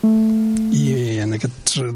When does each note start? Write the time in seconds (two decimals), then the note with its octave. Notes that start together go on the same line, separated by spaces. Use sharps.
0.04 A3